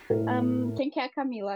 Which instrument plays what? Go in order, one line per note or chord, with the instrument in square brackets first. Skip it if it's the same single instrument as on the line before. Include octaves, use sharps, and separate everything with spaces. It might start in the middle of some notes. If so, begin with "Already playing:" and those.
[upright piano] A2 A#4